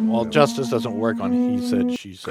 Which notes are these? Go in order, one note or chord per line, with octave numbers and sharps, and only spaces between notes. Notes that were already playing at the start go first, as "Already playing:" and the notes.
Already playing: A3
A#3
A#3
B3
B3